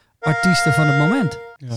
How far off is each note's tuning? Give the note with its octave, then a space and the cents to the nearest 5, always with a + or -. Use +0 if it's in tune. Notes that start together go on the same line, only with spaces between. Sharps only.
A#4 +0 F5 +0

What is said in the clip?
artiesten van het moment. Ja.